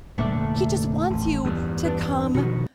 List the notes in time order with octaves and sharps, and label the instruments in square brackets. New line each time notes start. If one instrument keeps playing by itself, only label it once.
[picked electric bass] F1 A#2 D3 [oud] A3 D4 E5
[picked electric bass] D#1 A1
E2 G2
[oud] B3 D4
[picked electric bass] B2 D#3 F3 [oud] F#4